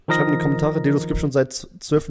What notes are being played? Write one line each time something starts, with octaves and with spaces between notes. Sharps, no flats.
D#3 F3 A#4 D#5 A#6